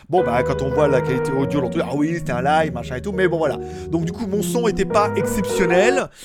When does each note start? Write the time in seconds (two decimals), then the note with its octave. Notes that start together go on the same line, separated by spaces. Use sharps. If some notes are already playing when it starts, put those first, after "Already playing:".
0.18 D#2 B4
0.48 G#3
0.71 B4
0.77 D#3 A#4
1.06 B3 A#4
1.36 F2 C#5
1.66 A#3
1.96 D#3
2.25 F2
2.54 D#2
2.84 G#3
3.13 D#3 A#4
3.43 D#2 F#4
3.72 F#2
4.02 G#3
4.32 F3
4.62 B3
4.90 G#2 A#4
5.20 A#3 B4
5.49 F#3 A#4
5.70 F#4